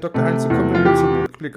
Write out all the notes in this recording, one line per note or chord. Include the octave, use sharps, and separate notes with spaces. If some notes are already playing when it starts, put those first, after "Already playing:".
C3 A3
E2
F4
E3 G4